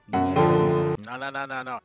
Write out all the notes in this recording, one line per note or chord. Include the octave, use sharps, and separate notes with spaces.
F#2 F#5
D3 F3 G5